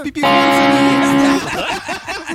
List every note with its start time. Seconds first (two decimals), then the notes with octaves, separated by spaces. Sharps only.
0.23 C#4 F4